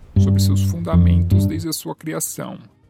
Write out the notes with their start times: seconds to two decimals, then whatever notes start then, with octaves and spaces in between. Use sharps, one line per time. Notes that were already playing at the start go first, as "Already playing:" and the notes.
0.16 G2
0.93 F2
1.31 G2